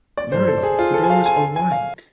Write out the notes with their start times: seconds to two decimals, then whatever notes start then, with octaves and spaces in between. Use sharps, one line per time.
0.17 D5
0.32 C5
0.47 A4
0.63 G#4
0.79 F4
0.94 A4
1.03 G#5
1.10 F5
1.26 G#5
1.56 G#5
1.72 F5